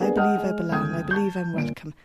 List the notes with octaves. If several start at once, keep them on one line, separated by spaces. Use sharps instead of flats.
A#3 B3 D4 G#4 B4
D#5 F#5 G5 A5 D#6 F6
G#3
G1 C#2 A4 G5 D#6 G#6
A5 C#6 G6
G1 A#2 D7